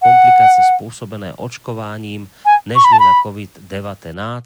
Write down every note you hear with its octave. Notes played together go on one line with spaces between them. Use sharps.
F#5
G#5
C#6
B5
A5
B5